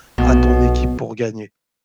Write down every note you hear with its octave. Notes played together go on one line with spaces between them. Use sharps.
B1 B2